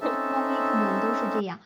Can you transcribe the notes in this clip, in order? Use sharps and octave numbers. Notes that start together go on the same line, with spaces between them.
C4 C#4 D#4 A4 E5 A5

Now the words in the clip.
猫咪可能都是这样。